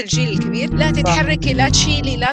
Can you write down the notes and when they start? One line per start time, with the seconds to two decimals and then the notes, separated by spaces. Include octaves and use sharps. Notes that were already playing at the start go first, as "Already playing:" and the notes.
0.13 D#3
0.34 F3 G3 A#3
0.71 F#1 D#3 E3
1.43 B1 C3
1.70 F1 F#2 D3